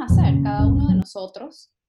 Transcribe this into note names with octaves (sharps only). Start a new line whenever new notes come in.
F2 A#2 D#3
C#3
D#1 G#1 G2 C#4
F#3